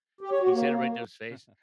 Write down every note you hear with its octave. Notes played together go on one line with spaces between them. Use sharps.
G4
C#5
F#4
A#3